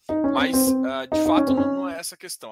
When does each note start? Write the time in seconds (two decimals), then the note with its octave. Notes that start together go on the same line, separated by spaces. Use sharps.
0.09 D#4
0.24 C#4
0.38 C4
0.53 C4
0.67 C4
1.12 D#4
1.26 D#4
1.37 C#4
1.47 C4
1.57 C#4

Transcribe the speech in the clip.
Mas, uh, de fato, não, não, é essa a questão.